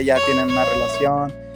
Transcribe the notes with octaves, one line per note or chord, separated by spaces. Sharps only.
C#5
C#5